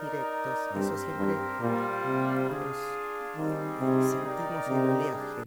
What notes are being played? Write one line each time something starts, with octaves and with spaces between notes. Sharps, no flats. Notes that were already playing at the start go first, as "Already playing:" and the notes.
Already playing: D#4 A#4 D5
G2 C4 G4 A#4
G2
A#2 G3 A#3 F4 C5
C3
D4 F4 G#4
D#3 G3 C4 D#4 G#4
C3
D#4 A#4 D5 G5
C3
G3 D4 G#4